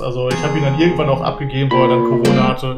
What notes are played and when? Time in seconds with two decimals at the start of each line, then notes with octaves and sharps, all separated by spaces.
0.31 E2 G#4
1.71 A#2 B5
2.25 G3 G#3 A#3 C4